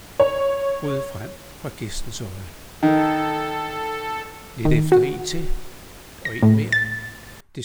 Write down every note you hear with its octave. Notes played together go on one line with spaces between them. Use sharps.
C#5
D#3 A4
D#3
F#4
A#6
A2
A6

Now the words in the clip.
bryde frem fra gæstens øje. Lidt efter en til, og en mere. Det